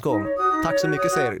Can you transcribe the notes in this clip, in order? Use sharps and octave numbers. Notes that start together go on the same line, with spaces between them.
D#4
C#5
F#4 D#6
D#4
C#5
F#4
C#5 D#6
F#4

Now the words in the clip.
gång Tack så mycket säger